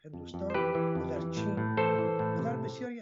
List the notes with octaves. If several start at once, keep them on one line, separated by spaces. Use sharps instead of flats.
F2
F2
C5
E3 G4 B4
E3
F2
E3
A2
A2
E3 A4 C5
E3
A2
C3